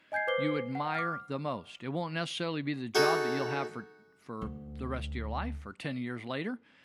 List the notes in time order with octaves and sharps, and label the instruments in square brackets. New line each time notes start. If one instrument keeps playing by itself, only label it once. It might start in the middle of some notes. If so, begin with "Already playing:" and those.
[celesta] D#5 G#5 G6 G#6 C7
B4 C5 D6 C7 G7
F#5
D6 F6
[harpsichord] D#4 F#4 G#4 A4
[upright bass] D2